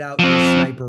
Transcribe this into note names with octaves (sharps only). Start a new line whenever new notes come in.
F3 C4